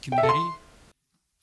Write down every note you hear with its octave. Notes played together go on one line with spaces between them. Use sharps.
G5
E5
A4
C6